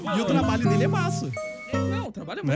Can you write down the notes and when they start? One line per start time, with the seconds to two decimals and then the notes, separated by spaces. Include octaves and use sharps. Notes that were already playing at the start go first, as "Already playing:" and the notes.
0.06 G#5 B5 D6 D#6 F6 F#6
0.27 E3 F3 C4 C#4 D#4
0.40 F2 G#2 C4 E5 C6 F#6
0.63 A#2 D#3 G#3 G4 F5 C#6
1.33 D#5 C#7
1.73 G2 C4 A#4 C#5 E6 A#6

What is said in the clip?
boas, E o trabalho dele é massa. É Não, o trabalho é Né?